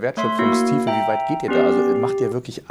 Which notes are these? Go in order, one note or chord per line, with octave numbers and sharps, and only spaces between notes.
A3 C#5 E5 C6 B6
A#3 E4 F#4 C#5 F5
E5 G5 A#5
B3 C#4 G4 D5
G4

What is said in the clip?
Wertschöpfungstiefe, wie weit geht ihr da? Also macht ihr wirklich